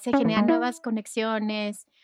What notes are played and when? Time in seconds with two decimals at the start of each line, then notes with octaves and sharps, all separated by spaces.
0.13 C#4
0.25 E3
0.37 G#3
0.48 E4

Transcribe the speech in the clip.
¿Se generan nuevas conexiones